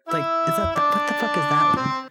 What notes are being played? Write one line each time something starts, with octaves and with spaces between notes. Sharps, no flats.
E4 E5
D4 D5
C4 C5